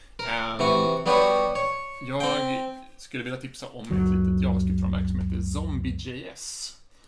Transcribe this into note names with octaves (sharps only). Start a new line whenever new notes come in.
A#4
C3 E3 F#4
G3 B3 F#4 G4 B4 C#5
C#5
C4 G5
F#1 C#2 F#3